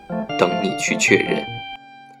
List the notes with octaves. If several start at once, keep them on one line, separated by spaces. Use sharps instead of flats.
F3 A3
D3 F5
F3 A3
D3
F3 A3
A#2 G5
F3 A3
A#2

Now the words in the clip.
等你去确认。